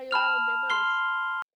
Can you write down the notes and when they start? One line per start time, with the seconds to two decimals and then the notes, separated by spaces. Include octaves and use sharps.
0.11 A5 B5 F6 F7
0.70 C6 F6 C7 G7